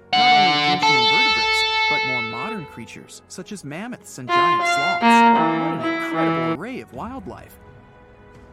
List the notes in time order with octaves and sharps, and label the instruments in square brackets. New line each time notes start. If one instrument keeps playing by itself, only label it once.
[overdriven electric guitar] D3 F#5
A4
[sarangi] F4
F5
A#3
E3
E4
E3